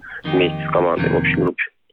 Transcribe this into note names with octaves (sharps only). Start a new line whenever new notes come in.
F2 D#3 A#3 D#4 G4
F2 C3 D#3 A#3